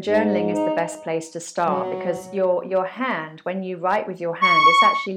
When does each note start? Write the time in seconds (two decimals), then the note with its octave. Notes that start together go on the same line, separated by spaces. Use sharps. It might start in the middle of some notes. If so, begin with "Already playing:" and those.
0.05 G#2
0.53 D#4
1.66 F#3
4.42 C#6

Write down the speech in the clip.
journaling is the best place to start because your, your hand, when you write with your hand, it's actually